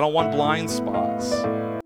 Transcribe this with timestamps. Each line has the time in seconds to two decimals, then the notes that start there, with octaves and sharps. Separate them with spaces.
0.19 A2 E5 F#5
0.44 A2
0.69 B3
0.94 A2 D#5 F5
1.19 B3
1.31 D5
1.44 A2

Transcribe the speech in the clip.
don't want blind spots.